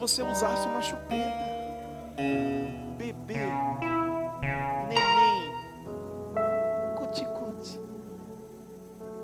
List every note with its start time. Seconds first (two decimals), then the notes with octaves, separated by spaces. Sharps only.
0.21 G3 D#4
1.11 A#3
2.18 C#3
3.34 C#3
3.82 E4
4.43 C#3
4.97 A#4 A#5
6.37 E5